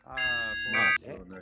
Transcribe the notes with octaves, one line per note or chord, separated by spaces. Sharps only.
G#6 C7 F7
D#6 G6 B6 C#7 D7